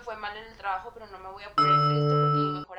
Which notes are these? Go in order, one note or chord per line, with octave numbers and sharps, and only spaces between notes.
D3 E6